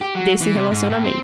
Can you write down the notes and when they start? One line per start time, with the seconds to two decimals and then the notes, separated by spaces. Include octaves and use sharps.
0.01 G4
0.15 F#3
0.41 E3
0.55 C3
0.71 G#2
0.90 A2
1.04 C4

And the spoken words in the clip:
desse relacionamento.